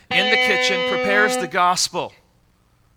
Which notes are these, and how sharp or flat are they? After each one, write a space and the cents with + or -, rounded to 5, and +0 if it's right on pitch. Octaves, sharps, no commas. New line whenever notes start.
B3 +40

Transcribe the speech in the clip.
in the kitchen, prepares the gospel.